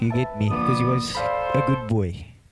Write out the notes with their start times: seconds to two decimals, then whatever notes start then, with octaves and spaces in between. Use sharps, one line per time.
0.11 B4 E5 A5
0.50 D3 F3 A#3 B3 D5 D#6
1.15 A4 C5 D5 F5 B5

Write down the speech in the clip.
You get me? Because he was a good boy.